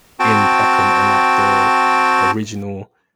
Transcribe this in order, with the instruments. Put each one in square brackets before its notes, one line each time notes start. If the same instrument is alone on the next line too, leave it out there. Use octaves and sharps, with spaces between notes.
[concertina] C4 F#4 G5 A5